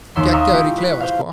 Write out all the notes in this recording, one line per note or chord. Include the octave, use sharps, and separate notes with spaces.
D#2 E5 C6 C#7
E5 F5 A#5 C6 C#6 D#6
G#3 E4 F4 G4
B4
C5 F5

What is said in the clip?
geggjaður í klefa sko.